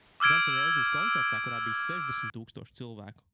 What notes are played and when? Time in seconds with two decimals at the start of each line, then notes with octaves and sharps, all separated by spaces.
0.20 D6 E6 F6 G#6 D7